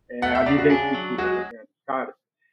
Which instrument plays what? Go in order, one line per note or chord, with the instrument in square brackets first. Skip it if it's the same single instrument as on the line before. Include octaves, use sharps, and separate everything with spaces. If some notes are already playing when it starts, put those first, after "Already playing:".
[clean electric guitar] A3 [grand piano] F#5
[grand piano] E5
[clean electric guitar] C#3 [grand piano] D5
[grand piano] F#4
[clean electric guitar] D4 [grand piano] G#4
[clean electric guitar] F#3
[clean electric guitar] G#3 [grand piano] F#4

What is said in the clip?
é, ali dentro do estúdio acompanhando os caras,